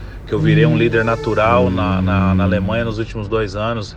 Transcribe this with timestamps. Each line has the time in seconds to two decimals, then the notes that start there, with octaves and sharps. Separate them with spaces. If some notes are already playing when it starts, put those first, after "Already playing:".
0.34 D#3
0.87 A4
1.41 F#2